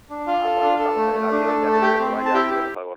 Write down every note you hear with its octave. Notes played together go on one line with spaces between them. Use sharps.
D4
F4 F5
A4
D4
A4
A3
A3
D4
A4
A3
A5
G4 G5
C4
C4
A5
E4 G4 G5
G4